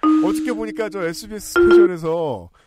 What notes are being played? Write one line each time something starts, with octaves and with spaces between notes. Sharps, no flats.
D#4
F4
F4